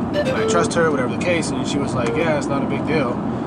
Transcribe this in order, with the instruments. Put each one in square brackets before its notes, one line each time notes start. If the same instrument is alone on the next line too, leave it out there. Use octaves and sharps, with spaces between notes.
[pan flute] D5
C5
A4
A#4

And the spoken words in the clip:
can I trust her, whatever the case? And she was like, yeah, it's not a big deal.